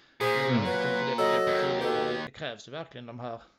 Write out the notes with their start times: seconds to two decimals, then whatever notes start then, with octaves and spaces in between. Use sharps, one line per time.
0.21 A#2 G#4 C5
0.65 F#3 B4
1.18 F#3 A4 D#5
1.47 D#2
1.81 B2 G4 A4